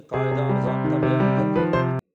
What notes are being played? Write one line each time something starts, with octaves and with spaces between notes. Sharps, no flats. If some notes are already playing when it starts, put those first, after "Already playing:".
C3 G#4
C3
G3
C3
D#3
C3
G3
D#3
F3 B4
C3 C5